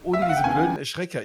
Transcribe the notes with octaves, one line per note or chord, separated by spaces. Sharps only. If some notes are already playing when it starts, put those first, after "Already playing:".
E5
F5
F#5
G5
D#2 C#3 E3 G#5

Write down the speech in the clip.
ohne diese blöden Erschrecker.